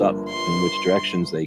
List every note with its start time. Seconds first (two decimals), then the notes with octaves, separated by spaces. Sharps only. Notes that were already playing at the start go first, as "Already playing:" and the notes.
Already playing: G1 G2 D3 F3 A#3
0.29 C6